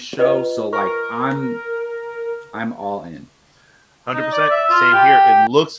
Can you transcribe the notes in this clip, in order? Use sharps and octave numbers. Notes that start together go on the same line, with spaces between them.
F4 B4 D#5
A#4 C#6
D#4
D5
E5
F4
G4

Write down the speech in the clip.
show, so like I'm I'm all in. Hundred percent. Same here. It looks